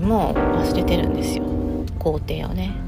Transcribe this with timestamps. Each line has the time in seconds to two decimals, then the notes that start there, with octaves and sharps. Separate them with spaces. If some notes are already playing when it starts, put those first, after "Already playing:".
0.35 B3 D4 D#4 G4 A#4 C#5